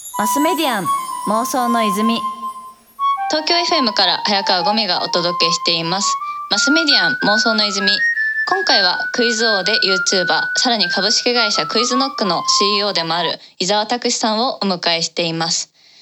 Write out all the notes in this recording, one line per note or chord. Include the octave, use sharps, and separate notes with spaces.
B5
C#6
C6
B5
C6
C6
C#6
G5
A#5
B5
C6
B5
A#5
A#5
A5
G#5
A#5
C6
B5
C#6
D6
F6
F#6
G6
F#6
F6
E6
G#6
A#6
A6
A6
G#6
G6
F#6
F#6
G6
F#6
F6
F#6
G6
F#6
F6
E6
D#6
C#6
D6
C6
B5